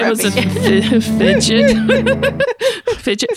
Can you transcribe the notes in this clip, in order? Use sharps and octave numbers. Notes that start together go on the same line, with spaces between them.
G2 D3 F#3 G3
A3
E2 D3 F#3 A3
A3
E2 C#3 E3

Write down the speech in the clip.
It was a f- fidget, fidget